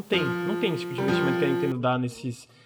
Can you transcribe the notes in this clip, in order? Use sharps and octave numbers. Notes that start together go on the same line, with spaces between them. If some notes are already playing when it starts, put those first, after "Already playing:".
F3
G3
F3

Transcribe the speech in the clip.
tem. Não tem esse tipo de investimento que a Nintendo dá nesses,